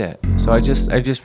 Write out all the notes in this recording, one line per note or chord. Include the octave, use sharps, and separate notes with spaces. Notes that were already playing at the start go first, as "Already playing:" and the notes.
F1